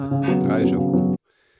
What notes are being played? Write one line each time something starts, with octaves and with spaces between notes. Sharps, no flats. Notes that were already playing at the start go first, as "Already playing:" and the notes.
C#3
F#3 B3
C#3
F#3 B3
C#3
F#3 B3